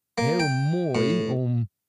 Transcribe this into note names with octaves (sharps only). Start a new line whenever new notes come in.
A#3
G5
A2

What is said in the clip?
heel mooi om